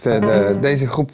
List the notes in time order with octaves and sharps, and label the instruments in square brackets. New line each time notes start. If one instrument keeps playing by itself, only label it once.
[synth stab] C#3
G#3
G3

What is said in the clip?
de, de, deze groep